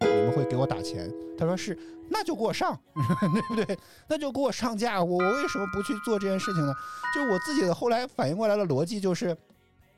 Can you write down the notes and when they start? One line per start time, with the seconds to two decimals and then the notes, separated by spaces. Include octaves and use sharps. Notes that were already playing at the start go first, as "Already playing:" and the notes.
0.01 E4 G#4 B4 F5
2.97 C6
5.19 C6 D#6 F6 B6 D7
6.42 D#6 F#6
7.03 B5 F#6 A#6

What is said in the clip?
你们会给我打钱？他说是，那就给我上， 对不对？那就给我上架。我我为什么不去做这件事情呢？就是我自己的后来反应过来的逻辑就是。